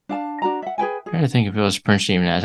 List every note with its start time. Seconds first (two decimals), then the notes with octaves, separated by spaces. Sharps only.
0.09 D4 F5 A5
0.42 D4 F#4 A#5
0.62 E5 F#5
0.78 G#4 B4 G5 G#5
1.06 G#4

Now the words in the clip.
trying to think if it was Princeton even has.